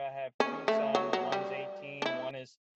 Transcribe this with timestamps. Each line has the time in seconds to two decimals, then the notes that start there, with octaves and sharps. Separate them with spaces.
0.40 C#4
0.68 A3
0.95 F#3
1.13 F#3
1.32 G3
2.02 D4
2.06 E4